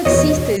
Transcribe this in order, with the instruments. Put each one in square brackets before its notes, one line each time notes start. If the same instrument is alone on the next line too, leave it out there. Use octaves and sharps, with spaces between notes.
[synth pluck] E2 B2 C#5 D#5